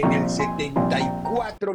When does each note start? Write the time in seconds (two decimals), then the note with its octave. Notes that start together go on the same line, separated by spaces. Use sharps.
0.03 A#1 A#2 G3 C4 A#5 C#6
0.40 G#5 C6
0.76 A#1 A#2 G3 C4 G#5 C6
1.00 G5 A#5
1.25 G5 A#5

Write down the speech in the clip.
en el 74